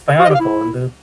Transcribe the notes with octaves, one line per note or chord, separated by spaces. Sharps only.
F#4
D#5
G4
F5
E4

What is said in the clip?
Bionicle in the